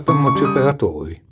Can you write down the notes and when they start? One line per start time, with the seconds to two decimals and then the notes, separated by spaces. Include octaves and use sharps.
0.08 C#3 C#6
0.26 C#6
0.35 G3
0.45 D#6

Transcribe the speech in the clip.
per molti operatori.